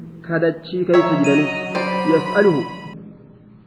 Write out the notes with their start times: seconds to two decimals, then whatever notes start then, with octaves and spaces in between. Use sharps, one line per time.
0.94 F3 C#5 E5 A#5
1.24 F#3 D#5 D#7 F7
1.75 C5 D5 B5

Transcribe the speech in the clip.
kadachii keeysa jiranis yas'aluhu